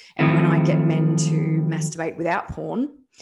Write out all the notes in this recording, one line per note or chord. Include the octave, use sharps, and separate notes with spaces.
D#3 F3 F#3 A3 C4 E4